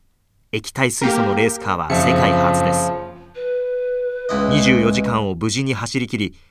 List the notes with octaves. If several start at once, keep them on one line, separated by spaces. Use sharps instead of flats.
A#3 G4 A#4
F#1 F2 F3 E5 C#7
B4
C#2 E4 D#5